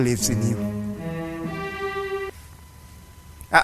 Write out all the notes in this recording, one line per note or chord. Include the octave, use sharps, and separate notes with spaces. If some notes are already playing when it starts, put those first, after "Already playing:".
G#2
G#3
E3
G4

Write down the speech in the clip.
lives in you. Are,